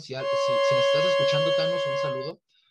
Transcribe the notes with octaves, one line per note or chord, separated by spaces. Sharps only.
C#5 C6